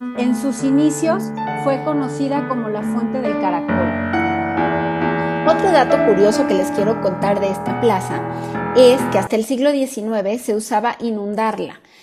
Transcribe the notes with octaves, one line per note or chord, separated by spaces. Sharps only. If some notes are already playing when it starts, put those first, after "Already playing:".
Already playing: B3
D2
D3
D2
A5
D3 F#5
D3
B3
D2
D4
F#1
E3 F#5
E2
E2
E2
D4 E5
D4
E1
E1
B2 F#5
E2
E1
B2